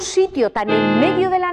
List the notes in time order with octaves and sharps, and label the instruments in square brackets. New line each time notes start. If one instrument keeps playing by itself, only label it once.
[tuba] A#2 [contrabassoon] D#3 [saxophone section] D4 G#4 C5